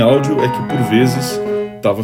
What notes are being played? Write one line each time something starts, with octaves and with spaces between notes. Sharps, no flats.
C#3
G#3
B3 A#5
G#2
E3 F#5
G#2
E3
B3
G#3
G#3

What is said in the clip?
áudio é que por vezes estava